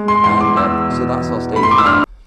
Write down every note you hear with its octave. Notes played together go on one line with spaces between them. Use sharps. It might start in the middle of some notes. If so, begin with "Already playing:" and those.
Already playing: G#3
C6
E2 C6
D6
E2 E6
B2
E2
A3 B5
C6
D6
E6
D4 F6